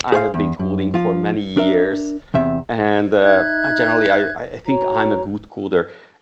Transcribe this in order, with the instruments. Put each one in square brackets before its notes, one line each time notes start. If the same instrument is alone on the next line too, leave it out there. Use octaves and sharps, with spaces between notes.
[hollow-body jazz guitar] G#4 C5 C#5 F5
E2
F#2
F3 F4
D4 A#4 E5
E2 C3 E5
[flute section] D#4 E5 F#6 G#6
F#4 C#5 A#5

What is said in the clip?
I have been coding for many years. And uh, I generally, I, I think I'm a good coder.